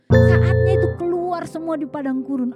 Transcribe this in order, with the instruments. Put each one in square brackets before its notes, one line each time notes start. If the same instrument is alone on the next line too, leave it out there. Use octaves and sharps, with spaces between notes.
[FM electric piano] F2 A#2 A4 C5 A6